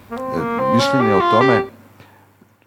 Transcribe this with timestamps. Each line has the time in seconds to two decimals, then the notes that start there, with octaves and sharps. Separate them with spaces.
0.11 A#3
0.17 C4
0.38 A#3
0.59 C4
0.79 C#4
1.00 G4
1.20 F4
1.40 G4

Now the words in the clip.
e, mišljenje o tome